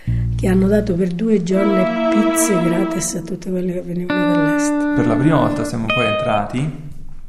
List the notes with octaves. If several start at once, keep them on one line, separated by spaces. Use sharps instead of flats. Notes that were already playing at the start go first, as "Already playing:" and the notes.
A#1
A#3 E4 E5
D4
D#5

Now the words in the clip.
che hanno dato per due giorni pizze gratis a tutti quelli che venivano dall'est. Per la prima volta siamo poi entrati,